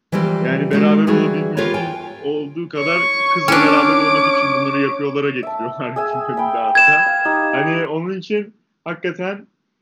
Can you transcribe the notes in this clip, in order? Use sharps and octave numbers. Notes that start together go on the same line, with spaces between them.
E3 F3 G3 A#3 G4
G#3 A#3 F#4
E3 G3 F#4 G#4
F4 G4 A#4 B4 C#5
G5 G#5
C#5 C#6
C#4 D4 D6
E5 A5
G#4 E5 G#5
G5 B5
B4 D#6 G#6 E7
F5
D#4 G4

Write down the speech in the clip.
yani beraber olabil mümkün olduğu kadar kızla beraber olmak için bunları yapıyorlara getiriyorlar bir bölümde hatta. Hani onun için hakikaten